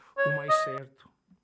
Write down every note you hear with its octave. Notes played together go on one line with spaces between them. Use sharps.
C#5
D#5